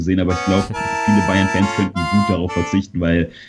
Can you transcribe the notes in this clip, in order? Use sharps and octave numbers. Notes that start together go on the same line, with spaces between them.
B3 C#4
E4 A#4 A5
C#4 F4 A4
F4 F5 C6
D4 A4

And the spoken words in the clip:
sehen, aber ich glaube, viele Bayern-Fans könnten gut darauf verzichten, weil